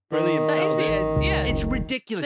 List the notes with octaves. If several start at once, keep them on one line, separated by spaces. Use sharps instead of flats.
D#3
A1
C#2
F#1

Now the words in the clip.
Brilliant. That is That'll the do. end, yeah. It's ridiculous.